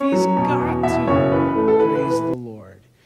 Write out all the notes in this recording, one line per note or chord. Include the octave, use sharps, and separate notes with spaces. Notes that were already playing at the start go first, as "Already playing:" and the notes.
Already playing: C#4 C#5
F#3
B2
E2
B2 E4 E5
F#1 C#4 C#5
E3 B4
B4
A3
A4
E3 B4
B4
E3
B4